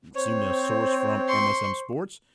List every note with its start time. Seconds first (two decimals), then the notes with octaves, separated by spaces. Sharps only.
0.15 C4 C5 C#5
1.28 C6 C#6